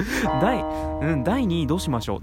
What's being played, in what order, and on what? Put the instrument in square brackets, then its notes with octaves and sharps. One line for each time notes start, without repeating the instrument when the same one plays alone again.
[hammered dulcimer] D#3 F5 B5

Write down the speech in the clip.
第、うん、第2位どうしましょう。